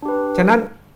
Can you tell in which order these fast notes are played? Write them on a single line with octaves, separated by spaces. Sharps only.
D4 G4 B4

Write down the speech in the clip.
ฉะนั้น